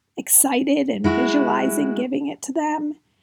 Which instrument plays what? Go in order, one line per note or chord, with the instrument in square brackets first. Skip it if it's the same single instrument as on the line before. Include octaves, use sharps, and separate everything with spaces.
[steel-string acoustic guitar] G#3 E4 F#4